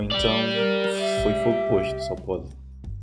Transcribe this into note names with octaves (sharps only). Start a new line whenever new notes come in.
G4 D5
A#4
E5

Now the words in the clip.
então foi fogo posto, só pode.